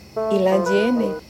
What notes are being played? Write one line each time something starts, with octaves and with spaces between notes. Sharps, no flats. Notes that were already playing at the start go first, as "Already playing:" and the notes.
A3
F3
B4
D#3